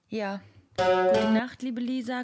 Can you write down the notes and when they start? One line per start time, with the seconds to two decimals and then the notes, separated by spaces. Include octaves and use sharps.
0.78 F#3
1.14 A3